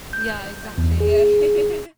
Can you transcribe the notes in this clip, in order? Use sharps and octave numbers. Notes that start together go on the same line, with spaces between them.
G6
E2
G#4